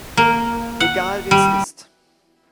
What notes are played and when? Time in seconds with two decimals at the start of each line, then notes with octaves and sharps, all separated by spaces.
0.17 A#3
0.80 F#5
1.31 G3